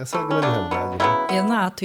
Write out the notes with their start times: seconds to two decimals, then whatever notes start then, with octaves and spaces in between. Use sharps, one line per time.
0.13 E3 A3
0.31 C#4
0.42 C#3 F#3 A3 D4
0.71 B2 F#3 B3
1.00 C#3 F#3 B3 E4
1.29 B3